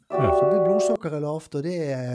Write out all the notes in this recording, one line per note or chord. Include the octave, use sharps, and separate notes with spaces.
F#4 G4 D5 E5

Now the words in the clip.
Ja. Så blir blodsukkeret lavt, og det,